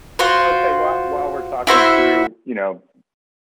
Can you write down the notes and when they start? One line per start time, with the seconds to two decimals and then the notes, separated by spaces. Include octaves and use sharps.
0.19 F4 F#4 C5
1.67 E4 F#4 C5 E5